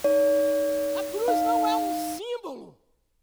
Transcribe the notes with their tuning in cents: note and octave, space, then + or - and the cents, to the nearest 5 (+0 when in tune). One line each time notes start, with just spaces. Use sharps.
D#4 +0 C#5 +40
D#4 +0 F5 +0